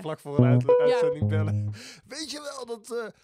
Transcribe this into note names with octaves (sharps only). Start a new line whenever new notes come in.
B2
B4
G#2